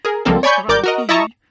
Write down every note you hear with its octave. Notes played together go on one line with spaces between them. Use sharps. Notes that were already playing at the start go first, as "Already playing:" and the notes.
G#4 A#4
C#2 F3 G3 A#3 C4 A4
C#5 D5 G#5 B5 C#6 G6
G#1 A#4 D5 D6 G6
F#4 A#4 D#5
E4 D#5 E5 A5 A#5 C#6